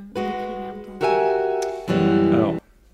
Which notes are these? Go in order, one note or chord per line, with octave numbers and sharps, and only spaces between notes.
G#3 F#4 B4
F#4 G4 A#4 E5 F5 G#5
F#2 B2 E3 G3 G#3